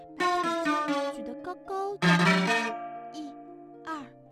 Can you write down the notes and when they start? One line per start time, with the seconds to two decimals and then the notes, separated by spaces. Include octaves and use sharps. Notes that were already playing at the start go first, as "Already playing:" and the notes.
0.20 F4
0.43 E4
0.65 D4
0.88 C#4
2.02 E3
2.19 E3
2.25 F3
2.47 A3